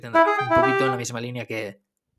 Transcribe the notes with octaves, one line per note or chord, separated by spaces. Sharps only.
E4
G#4
G5
E4
G4